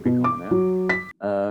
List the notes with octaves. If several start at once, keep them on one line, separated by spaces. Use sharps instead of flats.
B2
D6
F#3
B6